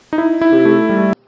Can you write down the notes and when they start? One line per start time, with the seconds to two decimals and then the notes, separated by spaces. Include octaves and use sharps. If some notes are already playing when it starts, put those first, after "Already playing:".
0.13 D#4
0.18 E4
0.41 E4
0.65 A3
0.90 G3
0.98 A3